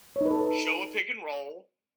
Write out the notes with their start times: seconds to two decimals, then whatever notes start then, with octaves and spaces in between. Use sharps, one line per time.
0.16 C#5
0.21 D#4
0.26 B4
0.31 A4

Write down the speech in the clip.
Show a pick and roll